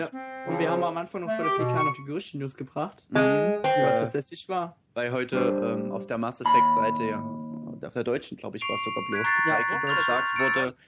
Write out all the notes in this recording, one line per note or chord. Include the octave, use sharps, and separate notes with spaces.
C4
C#3 F3
A3
G4
B2
C#6
G#3
C4
G3 D4 C5
D#2 B5
C#6 C7 D7 F7
F#6 G#6 B6 D7
A#5 C#6 F#6 A6 C7
C6 C#6 F6 G6 A6 F7
E6 A6 C#7 D7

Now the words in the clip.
Ja. Und wir haben am Anfang noch vor der PK noch die Gerüchte-News gebracht, Mhm, die war äh, tatsächlich wahr. weil heute ähm, auf der Mass Effect Seite, ja, auf der deutschen, glaube ich, war es sogar bloß gezeigt, Ja, auf der gesagt wurde,